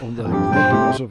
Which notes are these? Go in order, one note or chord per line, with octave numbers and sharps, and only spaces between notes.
F2
G2 G4
G2 A#2 C5 G5
A2 C3 G4